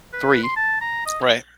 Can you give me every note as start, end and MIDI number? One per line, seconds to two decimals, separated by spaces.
0.13 0.43 71
0.43 0.55 84
0.56 0.78 81
0.81 1.01 82
1.06 1.19 75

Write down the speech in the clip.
three. Right.